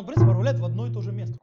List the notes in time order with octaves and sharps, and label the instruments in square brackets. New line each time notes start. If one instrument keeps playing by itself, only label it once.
[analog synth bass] A#2